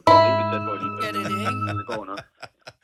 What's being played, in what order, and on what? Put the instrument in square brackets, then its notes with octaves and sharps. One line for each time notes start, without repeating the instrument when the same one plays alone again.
[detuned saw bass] G#2 [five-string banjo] E4 [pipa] B5 [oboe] E6